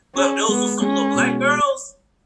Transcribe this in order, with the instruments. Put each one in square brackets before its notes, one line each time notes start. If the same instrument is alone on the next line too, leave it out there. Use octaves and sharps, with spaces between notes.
[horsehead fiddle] C#4 [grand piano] G#4
[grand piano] G#3 [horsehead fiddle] B3
[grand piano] G#3 [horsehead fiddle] C#4
[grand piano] B2